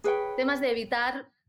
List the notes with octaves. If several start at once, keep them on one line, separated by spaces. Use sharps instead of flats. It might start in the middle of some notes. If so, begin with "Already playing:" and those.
G#4 B4 C#5 G5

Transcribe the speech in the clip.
temas de evitar